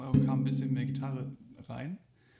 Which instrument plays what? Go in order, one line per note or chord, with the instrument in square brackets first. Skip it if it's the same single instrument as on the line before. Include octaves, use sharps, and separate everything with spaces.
[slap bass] C#3 G#3 B3 C4